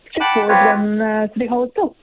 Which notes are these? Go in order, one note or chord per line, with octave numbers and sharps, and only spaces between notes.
F#5 G5 A5 B5 D6 F#6
C4 F4 G4 B4 C#5